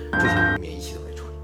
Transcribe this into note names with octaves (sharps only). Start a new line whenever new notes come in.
G2 F3 G6
A#6
G6